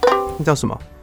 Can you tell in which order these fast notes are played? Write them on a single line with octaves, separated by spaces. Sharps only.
B4 C4 G4